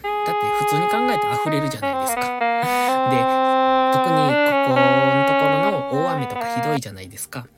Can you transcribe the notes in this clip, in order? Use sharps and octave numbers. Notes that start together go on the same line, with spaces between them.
G#4
D#4
C#4
C4
A#3
B3
A#3
B3
C4
D4
C#4
C4
C#4
C#4
C4
B3
B3
A#3